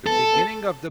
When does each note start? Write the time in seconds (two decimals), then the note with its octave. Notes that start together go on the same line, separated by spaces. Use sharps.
0.06 A4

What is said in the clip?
the mm-hmm. beginning of the